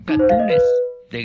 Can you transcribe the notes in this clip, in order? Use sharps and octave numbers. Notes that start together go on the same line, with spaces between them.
D#4
C5
F5
D#5
B4